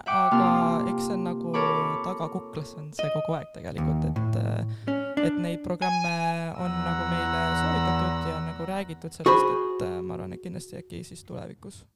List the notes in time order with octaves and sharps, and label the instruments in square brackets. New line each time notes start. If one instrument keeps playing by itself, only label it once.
[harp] E5 F#5 G5 D6
C3 A#3 F4 A5 F6
A4 A#4 C#5 A5 B5 D6
[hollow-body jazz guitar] D#5
D#2
A2
C#4
D4
[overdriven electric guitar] G#5
[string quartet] E2 F#5 A#5 E6
[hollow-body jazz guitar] F#4 G#4 C5 B5